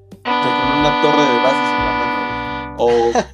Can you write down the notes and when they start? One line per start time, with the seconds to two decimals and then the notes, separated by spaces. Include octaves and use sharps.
0.25 B3 D4